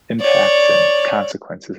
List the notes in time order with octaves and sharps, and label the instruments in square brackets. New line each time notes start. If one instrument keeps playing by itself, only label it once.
[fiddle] C#5 D5